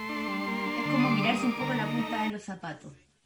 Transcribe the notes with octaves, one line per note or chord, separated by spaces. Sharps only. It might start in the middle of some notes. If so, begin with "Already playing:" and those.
Already playing: A3 C6
D4
G3
A#3
D4
D3
D#6
G3 D6
A#3 D#6
A#3 D6
D3 A#5
D#4
A3